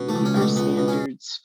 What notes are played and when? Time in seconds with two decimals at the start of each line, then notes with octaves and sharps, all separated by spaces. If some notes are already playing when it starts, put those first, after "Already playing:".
Already playing: B2
0.09 A3
0.14 C#2
0.25 C#4
0.36 B2 G3
0.41 A3
0.56 C#2 B3
0.77 B2
0.88 C#4